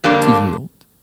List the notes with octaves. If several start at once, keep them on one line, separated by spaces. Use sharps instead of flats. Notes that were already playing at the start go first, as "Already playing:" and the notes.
F2 D3 G3 A#3 D4